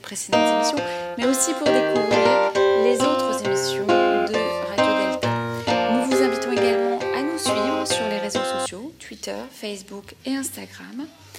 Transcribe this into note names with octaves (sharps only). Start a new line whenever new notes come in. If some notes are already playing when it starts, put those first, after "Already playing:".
A#3 D#4
F3
C4 F4
D#3 G4
G#4
G3 D4 F4
A#4
G3 C5
C4 F4
C3
F3 G#3 C4 F4
F3 D5
C4 D#4 C5
A#2 A#4
F3 A#3 D4
C3 G#4
G3 A#3
F3 G4
G#3 C4
F3
C4 F4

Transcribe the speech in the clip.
précédentes émissions, mais aussi pour découvrir les autres émissions de Radio Delta. Nous vous invitons également à nous suivre sur les réseaux sociaux, Twitter, Facebook et Instagram.